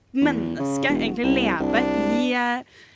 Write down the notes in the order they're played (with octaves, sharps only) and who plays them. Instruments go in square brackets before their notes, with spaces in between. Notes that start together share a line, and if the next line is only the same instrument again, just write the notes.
[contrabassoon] E2
C#3
E1
C2
[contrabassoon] C2 [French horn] D4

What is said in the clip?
mennesket egentlig leve i eh,